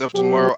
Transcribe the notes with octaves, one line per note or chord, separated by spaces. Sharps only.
B2 F#3 B3 G4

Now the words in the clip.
of Tomorrow,